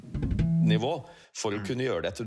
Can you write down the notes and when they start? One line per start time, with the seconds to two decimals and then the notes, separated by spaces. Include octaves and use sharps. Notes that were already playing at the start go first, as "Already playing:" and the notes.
0.14 D3
0.22 F2
0.31 G2
0.39 E3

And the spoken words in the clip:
nivå for å kunne gjøre dette.